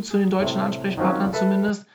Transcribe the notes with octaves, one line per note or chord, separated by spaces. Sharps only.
G#4
A2 C3
D#3 F3 F#3 C4 C#4
A4 B4 E5 A5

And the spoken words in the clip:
zu den deutschen Ansprechpartnern zumindest.